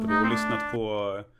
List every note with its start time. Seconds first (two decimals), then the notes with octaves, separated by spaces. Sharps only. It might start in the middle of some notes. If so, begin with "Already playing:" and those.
Already playing: A3
0.09 D#4
0.24 C4
0.30 D4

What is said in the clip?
på det och lyssnat på